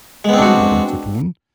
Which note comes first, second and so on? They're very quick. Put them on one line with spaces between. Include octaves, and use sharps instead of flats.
G#3 B3 C4 D4 F#4